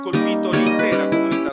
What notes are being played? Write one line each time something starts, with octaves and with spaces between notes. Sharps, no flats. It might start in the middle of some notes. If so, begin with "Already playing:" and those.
Already playing: C#4
G3 A#3 D#4
G3 A#3 D#4 C#5
D#5
B4
G3 C#4
E4
C#4 G4